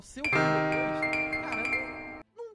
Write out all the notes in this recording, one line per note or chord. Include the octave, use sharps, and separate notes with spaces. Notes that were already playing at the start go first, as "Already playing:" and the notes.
D7
C3 D#3 C7
D7
C7
D7
C7
D7
D7
C7